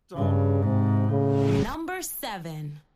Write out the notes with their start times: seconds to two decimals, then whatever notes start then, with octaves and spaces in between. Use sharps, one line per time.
0.16 G2 C#3
0.62 G#2 C3
1.08 A2 C#3